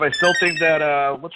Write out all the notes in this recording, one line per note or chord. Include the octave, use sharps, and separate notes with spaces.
A6
G6
A#6
E7
A#6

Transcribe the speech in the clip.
I still think that uh what's